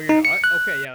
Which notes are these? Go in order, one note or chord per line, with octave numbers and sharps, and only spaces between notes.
D#4
C#7
F#6